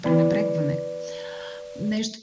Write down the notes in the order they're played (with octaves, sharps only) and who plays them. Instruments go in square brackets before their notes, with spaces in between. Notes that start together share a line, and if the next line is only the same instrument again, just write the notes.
[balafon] E3 B3 E4 [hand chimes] B4 D5